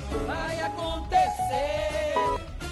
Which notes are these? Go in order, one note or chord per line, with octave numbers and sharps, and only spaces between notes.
C#4 E4 A4 E5
G#5
F#5
G#5
F#5
G#5
A5
C#4 G#4 B4 B5